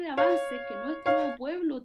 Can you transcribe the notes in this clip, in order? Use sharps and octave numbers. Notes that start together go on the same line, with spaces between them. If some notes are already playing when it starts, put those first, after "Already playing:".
C#5 F5
C#5 F5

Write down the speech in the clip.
de avances que nuestro pueblo